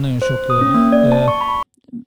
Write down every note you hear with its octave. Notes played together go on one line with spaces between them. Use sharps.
C5
D#6
C#4
A#3
D5
A5
C#6
B5